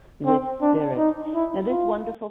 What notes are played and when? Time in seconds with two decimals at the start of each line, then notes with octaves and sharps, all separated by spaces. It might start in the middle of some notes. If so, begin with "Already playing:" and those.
0.26 C4
0.61 D4
0.98 D#4
1.34 E4
1.69 F4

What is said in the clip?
with spirit. Now, this wonderful